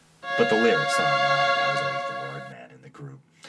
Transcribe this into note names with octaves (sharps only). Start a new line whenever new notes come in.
C#5 F5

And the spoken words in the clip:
but the lyrics are mine. I was always the word man in the group.